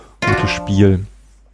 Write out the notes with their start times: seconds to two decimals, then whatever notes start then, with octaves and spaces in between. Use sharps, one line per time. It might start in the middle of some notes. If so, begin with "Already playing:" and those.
0.22 F4
0.27 F#4
0.32 D4
0.37 F3